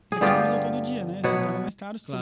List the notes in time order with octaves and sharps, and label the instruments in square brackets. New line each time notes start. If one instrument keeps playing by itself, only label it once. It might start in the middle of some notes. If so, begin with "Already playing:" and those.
[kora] G#4
G2 D3 G3 B3 F4 G4
B2 F#3 B3 B4 C#5